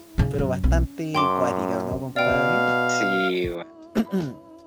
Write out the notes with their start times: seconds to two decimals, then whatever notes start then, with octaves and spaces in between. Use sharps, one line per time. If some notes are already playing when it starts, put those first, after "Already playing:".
0.18 C#3 C#4
0.38 F#2
0.64 B1 C4
1.15 F#2 G5 C6 D6
2.16 B2 D5 F5 G5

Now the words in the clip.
pero bastante cuática, ¿no, compadre? Sí, weón.